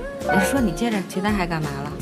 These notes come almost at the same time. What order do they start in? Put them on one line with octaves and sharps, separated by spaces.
D5 F#5 A#4 G#5 C5